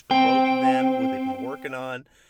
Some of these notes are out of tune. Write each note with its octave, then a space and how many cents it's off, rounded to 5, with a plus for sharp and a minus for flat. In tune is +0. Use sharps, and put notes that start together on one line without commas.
C4 +0 G5 +0